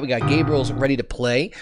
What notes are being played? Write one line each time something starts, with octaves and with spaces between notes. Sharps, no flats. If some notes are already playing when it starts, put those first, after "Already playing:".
G1 A#2 G4 G5 D#6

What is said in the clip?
We got Gabriel's ready to play.